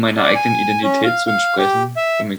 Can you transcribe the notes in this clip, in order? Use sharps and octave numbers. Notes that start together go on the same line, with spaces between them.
D5
G#5
C#4
F5
F5
G4
E5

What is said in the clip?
meiner eigenen Identität zu entsprechen, um mir